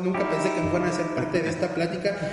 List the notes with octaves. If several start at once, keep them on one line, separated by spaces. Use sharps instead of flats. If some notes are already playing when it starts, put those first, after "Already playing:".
D#4 E4 G4